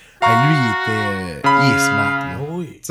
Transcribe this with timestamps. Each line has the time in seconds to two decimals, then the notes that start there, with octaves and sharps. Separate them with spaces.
0.22 F#4 F5 A#5 C#6
1.44 C#3 F5 B5